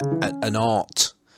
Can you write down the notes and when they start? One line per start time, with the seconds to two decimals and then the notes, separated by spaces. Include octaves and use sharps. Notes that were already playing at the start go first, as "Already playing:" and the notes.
0.01 C#3
0.11 E3
0.22 C#4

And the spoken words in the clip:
a, an art